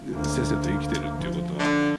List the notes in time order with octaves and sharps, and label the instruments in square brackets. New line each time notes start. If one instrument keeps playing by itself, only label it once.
[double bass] D2 A#3
F3
[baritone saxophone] D3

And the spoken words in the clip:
せっせと生きてるっていうことは、